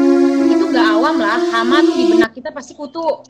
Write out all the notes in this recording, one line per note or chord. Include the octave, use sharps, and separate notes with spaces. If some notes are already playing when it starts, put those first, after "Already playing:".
Already playing: C#4 F4
E4
E4
F4
E4